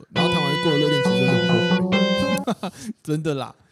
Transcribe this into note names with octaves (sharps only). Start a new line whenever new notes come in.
F3 B4
F#3
F3
F3
F#3
G3 C5
C#4